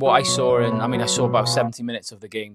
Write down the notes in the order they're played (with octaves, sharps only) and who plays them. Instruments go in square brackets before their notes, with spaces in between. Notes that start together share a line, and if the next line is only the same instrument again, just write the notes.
[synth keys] F#3 [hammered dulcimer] C#5
[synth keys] B2
[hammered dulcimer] C#5
[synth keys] B2
[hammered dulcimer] B4
[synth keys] A3
[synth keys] F#3 [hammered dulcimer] A4
[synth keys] B2
[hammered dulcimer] G#4
[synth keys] B2
[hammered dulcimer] F4
F#4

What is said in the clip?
What I saw in, I mean, I saw about seventy minutes of the game.